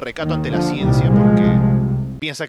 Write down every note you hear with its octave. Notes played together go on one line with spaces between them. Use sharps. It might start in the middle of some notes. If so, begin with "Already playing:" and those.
D#2 D#3
D3 F3
C2 A#2 D#3 G3
F3 G#3
C2 C3